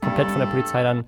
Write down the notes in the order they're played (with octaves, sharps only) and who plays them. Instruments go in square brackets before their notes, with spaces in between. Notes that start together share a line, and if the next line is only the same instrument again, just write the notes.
[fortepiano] G2 [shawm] A4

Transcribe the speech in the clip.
komplett von der Polizei dann